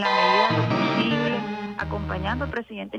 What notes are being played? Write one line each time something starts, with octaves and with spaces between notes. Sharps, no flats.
B4 D#5 G5 A5 B5 C6
A#2 E3 D#4
C#3 G3 A#3 D#4 E4 D6
D3 D4 A4
G#3
D#2